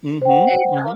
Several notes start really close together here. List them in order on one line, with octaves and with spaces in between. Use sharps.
C5 G5 F#5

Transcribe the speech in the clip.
Uhum, é, uhum.